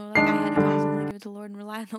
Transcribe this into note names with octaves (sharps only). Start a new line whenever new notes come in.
D#3 G#3 D4 C7
D3 G3 D4